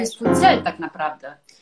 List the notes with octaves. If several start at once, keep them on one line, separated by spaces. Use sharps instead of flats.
G#1 F#2 C#3 F3 C4